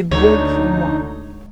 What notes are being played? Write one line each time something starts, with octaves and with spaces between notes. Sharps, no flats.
D2 D3 D#4 C#5